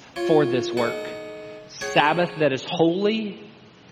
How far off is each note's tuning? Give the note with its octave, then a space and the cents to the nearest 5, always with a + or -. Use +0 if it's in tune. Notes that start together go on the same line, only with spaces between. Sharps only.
F4 +0 C#5 +0
D#4 +0 A4 -45 F#5 +10
G#4 +0 C#5 +0 F#5 +35